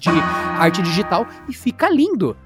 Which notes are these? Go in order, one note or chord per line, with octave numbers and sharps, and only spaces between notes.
F2 D#4 D#5 C#6 F#6 D#7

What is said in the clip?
de arte digital e fica lindo.